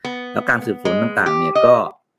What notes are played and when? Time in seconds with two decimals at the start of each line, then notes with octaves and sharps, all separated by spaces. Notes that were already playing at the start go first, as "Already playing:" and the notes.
0.05 B3
0.85 G#3
1.26 G4
1.55 D#5